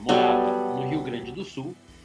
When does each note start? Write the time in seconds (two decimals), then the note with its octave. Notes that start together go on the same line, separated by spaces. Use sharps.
0.09 F#3 G3 B3 A4